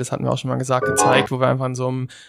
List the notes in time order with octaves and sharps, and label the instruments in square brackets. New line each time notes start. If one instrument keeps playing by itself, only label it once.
[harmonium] F#2 C3 [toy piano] G#4 C5
[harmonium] A2 D4 B4 [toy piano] G4 F#5 [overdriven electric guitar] G#5
[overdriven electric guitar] G#2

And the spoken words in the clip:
das hatten wir auch schon mal gesagt, gezeigt, wo wir einfach in so einem